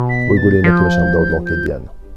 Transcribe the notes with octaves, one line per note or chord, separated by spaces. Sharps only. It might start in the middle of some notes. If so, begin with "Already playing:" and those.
Already playing: B2
B6
A6
F3 G6
G6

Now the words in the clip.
ويقول لنا كيفاش نبداو l'enquête ديالنا.